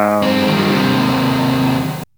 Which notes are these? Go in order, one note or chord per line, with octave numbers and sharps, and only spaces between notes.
F#2 C4
D#3 F3
D#2 C3